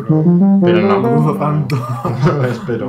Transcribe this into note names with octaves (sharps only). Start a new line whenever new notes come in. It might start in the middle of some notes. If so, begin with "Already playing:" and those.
D#3
F3
G3
F3
G3
A#3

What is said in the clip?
pero... Pero no. Lo dudo no, tanto. No lo espero.